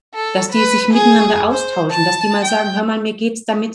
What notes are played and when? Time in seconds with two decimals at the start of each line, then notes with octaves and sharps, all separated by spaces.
0.14 A4
0.52 B4
0.93 G#4
1.51 C5
1.91 A5
2.45 G5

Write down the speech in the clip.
dass die sich miteinander austauschen, dass die mal sagen, hör mal, mir geht es damit